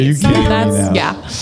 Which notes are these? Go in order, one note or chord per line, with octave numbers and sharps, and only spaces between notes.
C#4
A3
D4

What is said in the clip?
you kidding That's, me now? Yeah.